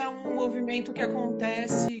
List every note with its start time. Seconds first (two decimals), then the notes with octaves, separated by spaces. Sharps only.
0.25 G#3 B3 D4
0.96 E3 A3 C#4
1.69 C#3 F3 A#3 C#4